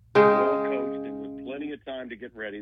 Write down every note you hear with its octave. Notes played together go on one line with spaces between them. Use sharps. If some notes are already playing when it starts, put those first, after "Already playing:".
C#3 G#3 G5